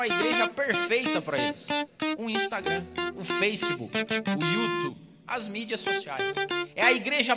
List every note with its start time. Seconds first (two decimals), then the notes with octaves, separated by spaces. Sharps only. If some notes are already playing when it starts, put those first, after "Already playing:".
0.10 F4
0.21 D#4
0.32 F4
0.74 F4
1.06 D#4
1.38 D4
1.70 D4
2.02 D#4
2.35 G4
2.66 G4
2.98 F4
3.30 F4
3.63 F4
3.95 A3
4.11 A3
4.27 G3
4.42 F4
5.87 G4
6.19 G4
6.37 G4
6.51 F4
6.82 F4